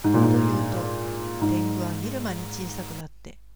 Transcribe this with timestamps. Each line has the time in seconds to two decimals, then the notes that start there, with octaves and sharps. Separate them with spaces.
0.04 G#2
0.14 A#2
0.23 G#2
1.41 G#2